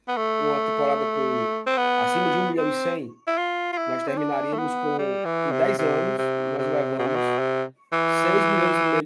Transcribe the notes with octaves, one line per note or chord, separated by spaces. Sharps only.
B3
A3
C4
B3
C4
E4
F4
F4
E4
C4
D4
A3
B3
G3
E3
C3
C3
C3
C3
B2
C3
B2
C3
E3